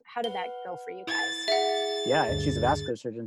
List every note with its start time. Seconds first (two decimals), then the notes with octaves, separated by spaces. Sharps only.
0.24 B4 F#5 G7
1.07 E4 A6
1.48 G#4 E5 F#5
2.28 D2 G2 D3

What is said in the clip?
How did that go for you guys? Yeah, she's a vascular surgeon.